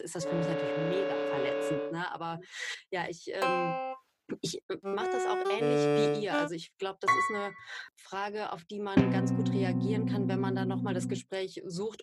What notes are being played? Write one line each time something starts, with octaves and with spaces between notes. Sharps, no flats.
D3 C#5
C4
G3
F#4
G4
D3
D4
C#6 B6
B2 F#3 C4